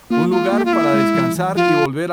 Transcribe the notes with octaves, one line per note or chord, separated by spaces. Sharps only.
A#3 F4
G#3 F4
A#3
G4
F4
A#3 E4
G#3
F3
E3
F3 F4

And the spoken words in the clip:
un lugar para descansar y volver